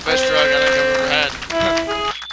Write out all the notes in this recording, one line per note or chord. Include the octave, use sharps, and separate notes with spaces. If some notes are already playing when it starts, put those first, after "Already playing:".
C4
E4
G#4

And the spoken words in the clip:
best drug I think I've ever had.